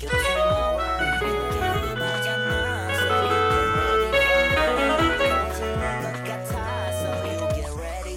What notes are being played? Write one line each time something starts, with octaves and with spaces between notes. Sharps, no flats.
B4
C#5
F#3 D#5
B3
A2 E5
A2 F#5
F#3 G#4
B3
A2 F#4
G#4
A2 A4
B4
G#3
B3
A2
A2
G#3 C#5
B4
B3 A4
G#4
A2 A4
A2
D#3
A3
E2 C#5
E2
D#3 D#4
B3
A3 C#4
D#4
E2 E4
B4
E2 C#5
E5
F#3
A3
B2
B2
F#3
A3
B2 D#5
B2
D#3
A3
D#5